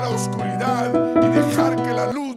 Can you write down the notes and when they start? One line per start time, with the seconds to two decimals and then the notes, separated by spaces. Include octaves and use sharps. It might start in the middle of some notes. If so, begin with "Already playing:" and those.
Already playing: B2
0.11 G3
0.39 B2
0.67 B3
0.94 B3 E4
1.16 E4
1.22 B2
1.36 D4
1.51 B2
1.58 E4
1.78 B3